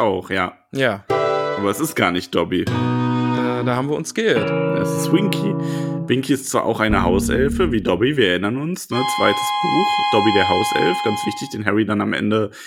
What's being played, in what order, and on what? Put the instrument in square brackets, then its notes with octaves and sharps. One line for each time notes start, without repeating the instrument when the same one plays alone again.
[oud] D3 G4 [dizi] B4 [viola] E5
[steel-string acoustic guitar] B2 [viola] B3 D#4
[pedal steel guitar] C#3 E3 A#4 C#5 E6
[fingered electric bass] D1 C2 A#3
[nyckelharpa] G#5 C6